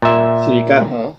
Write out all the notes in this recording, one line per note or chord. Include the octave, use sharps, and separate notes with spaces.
A#2 E5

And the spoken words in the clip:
significa Ajá.